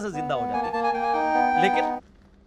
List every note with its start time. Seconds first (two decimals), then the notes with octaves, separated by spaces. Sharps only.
0.13 B3
0.34 B3
0.53 A#3 G#5
0.63 A5
0.73 A#3 A5
0.84 G#5
0.93 A#3 G5
1.03 G#5
1.13 D#4 G5
1.34 B3
1.54 B3
1.73 D#4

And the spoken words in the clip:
سے زندہ ہو جاتی۔ لیکن